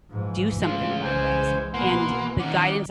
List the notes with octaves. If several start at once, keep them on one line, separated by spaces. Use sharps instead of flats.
G#2 E3 F3
G#3 A3 C#4 F4
C2 C#3 G#3 C5 G#5
B2 A#3 B3 F#5 C6
D#3 C#4 E4 F#5 D6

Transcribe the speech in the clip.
do something about this? And the guidance